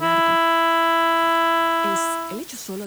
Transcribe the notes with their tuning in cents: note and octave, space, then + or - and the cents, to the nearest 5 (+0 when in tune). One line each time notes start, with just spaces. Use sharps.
E4 +10